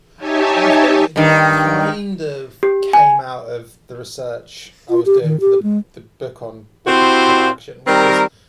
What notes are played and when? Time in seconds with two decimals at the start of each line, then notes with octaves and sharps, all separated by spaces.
0.19 D#4 G4 C#5 E5 G#5 A5
1.16 G2 D#3
2.63 G4
2.93 G#5
4.90 F4
5.06 G4
5.23 D#3
5.40 G4
5.63 G#3
6.86 C4 E4 F#4 G4 C5
7.87 D#3 G3 C4 A#4